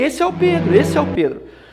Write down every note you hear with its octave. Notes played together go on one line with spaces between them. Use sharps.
F#2 E3